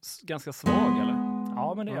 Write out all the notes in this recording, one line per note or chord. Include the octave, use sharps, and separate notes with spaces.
G#3 B3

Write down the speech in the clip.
Ganska svag eller? Ja, men det är Ja.